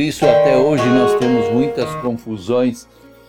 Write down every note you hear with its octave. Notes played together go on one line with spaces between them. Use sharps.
D3 D#3 G5
G#3 A3 F#4 G#4
A#3
D#3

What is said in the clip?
isso, até hoje, nós temos muitas confusões,